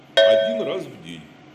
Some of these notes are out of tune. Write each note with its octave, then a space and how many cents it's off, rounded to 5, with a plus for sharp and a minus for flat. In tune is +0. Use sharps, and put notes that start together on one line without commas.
C#5 +0 E5 -15